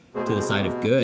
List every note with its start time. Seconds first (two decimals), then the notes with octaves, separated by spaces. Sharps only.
0.14 B2 A3 C4 G#4 C5
0.25 A2
0.37 B2
0.48 C3
0.58 B2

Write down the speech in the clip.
to the side of good.